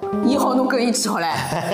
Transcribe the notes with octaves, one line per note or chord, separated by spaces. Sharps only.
G4
G#3
D#4
C4